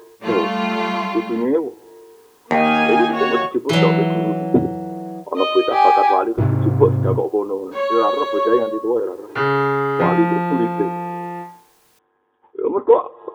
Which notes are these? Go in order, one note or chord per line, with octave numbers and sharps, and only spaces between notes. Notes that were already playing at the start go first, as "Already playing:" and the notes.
G3 A3 F4
D#2 A#3 D#4 G#5
F#4 C#5
E3 F#3
D#5
G4 G#5
G#2 C3
C#5
C#3
F3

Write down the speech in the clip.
jauh kudu nyewa Lha iku dhisik mau dijupuk tok guru. Ana bocah bakat wali terus dijupuk sudah kok kono. Ya ora roh bocah nganti tuwa ya ora. Wali be murid. Ya